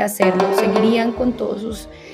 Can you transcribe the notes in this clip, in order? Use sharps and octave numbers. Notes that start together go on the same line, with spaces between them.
F#3
G3
A3
A3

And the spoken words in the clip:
hacerlo, seguirían con todos sus